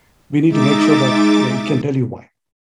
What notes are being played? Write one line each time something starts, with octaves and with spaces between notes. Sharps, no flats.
G#3 D#4 E5 D6 A6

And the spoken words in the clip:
we need to make sure that you know it can tell you why.